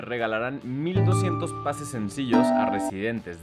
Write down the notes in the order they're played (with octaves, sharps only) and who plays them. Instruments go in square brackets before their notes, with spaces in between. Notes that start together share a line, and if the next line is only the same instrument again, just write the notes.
[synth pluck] A2 E3 D4 G4
D6
B3 D4 E5 G5 A#5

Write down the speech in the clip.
regalarán 1.200 pases sencillos a residentes